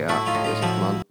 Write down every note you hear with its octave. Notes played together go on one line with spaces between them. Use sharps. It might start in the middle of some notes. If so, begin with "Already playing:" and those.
Already playing: A2
A3 E4 F#4
D#4 F4
A2
D#4 F4
F3 E4 F#4